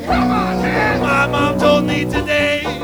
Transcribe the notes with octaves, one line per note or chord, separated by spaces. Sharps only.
B1 F#5